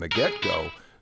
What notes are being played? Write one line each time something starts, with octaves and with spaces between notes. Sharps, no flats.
A#4
G#4
E4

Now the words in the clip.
the get-go.